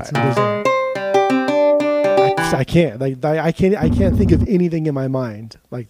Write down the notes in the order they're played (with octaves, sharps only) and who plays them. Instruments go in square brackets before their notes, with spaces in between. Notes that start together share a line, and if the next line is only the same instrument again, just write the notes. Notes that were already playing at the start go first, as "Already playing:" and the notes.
[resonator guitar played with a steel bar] A#2
G#3
C5
G3
G4
C4
D4
D4
G3
G4
E3
[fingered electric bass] D1 G2 A#3 B3